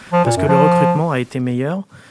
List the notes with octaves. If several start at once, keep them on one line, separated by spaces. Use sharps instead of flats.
F3
A#2
F#2
F3